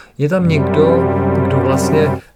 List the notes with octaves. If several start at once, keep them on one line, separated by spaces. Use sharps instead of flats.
F#2 C3 G3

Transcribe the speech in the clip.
je tam někdo, kdo vlastně